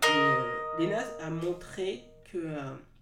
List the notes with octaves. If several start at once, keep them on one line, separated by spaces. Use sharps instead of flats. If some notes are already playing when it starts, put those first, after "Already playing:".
A#4 D#5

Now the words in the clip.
Et Lena a montré que